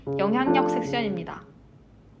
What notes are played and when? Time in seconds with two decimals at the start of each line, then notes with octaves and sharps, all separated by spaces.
0.07 C#3
0.46 F3 A3 D4 G4
0.85 C#3